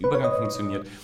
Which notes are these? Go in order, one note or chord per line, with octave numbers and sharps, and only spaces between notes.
B4
C#5
D#5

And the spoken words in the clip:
Übergang funktioniert.